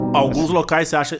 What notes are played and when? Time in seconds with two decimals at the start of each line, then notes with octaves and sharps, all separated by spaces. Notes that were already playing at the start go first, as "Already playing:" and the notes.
Already playing: B2 G3 C4 D#4